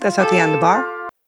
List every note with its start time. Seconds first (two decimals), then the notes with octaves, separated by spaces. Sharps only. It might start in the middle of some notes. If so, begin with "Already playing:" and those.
Already playing: F4
0.19 G4 A4
0.73 F4